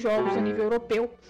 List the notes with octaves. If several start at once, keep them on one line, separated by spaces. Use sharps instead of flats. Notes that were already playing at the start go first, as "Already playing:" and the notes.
B2
G3
G#2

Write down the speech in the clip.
jogos a nível europeu